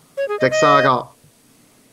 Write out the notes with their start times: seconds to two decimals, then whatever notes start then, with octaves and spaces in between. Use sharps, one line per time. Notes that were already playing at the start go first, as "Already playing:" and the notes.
0.17 C#5
0.28 G#4
0.39 D#5
0.51 D#5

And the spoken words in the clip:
texte encore.